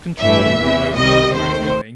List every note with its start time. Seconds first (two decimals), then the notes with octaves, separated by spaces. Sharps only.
0.19 A1 G2 E3 A3 E5
0.58 E2 C3 E3
0.95 C2 C3 D#3 G3 D#5
1.33 D#2 D#3 A3 C5